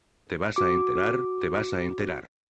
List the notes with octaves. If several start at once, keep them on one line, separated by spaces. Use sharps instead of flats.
F#4 D6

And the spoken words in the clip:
Te vas a enterar, te vas a enterar.